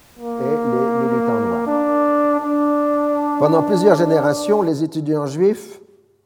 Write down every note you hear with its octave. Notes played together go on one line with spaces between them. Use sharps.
A#3
D4
D4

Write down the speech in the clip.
et les militants noirs. Pendant plusieurs générations, les étudiants juifs